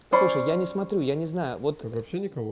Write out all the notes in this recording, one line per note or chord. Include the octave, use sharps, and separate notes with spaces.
C#4 C5 D5 B5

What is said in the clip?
слушай, я не смотрю, я не знаю, вот, Так вообще никого?